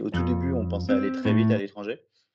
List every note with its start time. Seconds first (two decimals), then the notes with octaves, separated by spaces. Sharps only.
0.14 F2
0.89 C4
1.25 A2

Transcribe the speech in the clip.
Au tout début, on pensait aller très vite à l'étranger